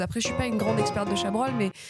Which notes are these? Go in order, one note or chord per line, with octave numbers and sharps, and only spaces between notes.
E2 C#5
C5
C#5
C#3 F3 C5
G#4
F2 F4
C#3 F3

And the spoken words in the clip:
Après, je suis pas une grande experte de Chabrol, mais